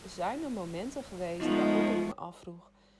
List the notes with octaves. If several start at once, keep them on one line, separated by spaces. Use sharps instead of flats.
F3 G#3 A3 B3 D#4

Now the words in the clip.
Zijn er momenten geweest waarop ik me afvroeg: